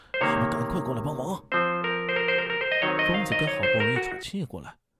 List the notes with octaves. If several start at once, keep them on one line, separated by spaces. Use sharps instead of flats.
C5
C3 D#3 A#3 C#5
F3 C4 C5
A#4
C5
A#4
C5
A#4
A#4
C5
D#5
D#3 F#3 C4 C#5
D#5
F5
D#5
C#5
C5
A#4
F#4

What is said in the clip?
还不赶快过来帮忙！疯子哥好不容易喘气过来，